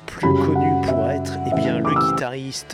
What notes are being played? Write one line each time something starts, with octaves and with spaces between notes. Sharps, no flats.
F#2 C#3 G3 B5
F#5
E5
C#3 E3 A3 E5
D6
E6